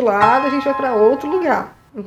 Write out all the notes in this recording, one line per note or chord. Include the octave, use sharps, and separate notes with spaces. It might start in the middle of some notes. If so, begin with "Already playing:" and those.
G#5 C6 E6 A#6